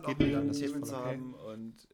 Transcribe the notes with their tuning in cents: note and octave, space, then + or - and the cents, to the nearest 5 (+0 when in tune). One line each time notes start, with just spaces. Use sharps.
D3 -10 C#4 +45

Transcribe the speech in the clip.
das und auch wieder an Themen zu okay. haben. Und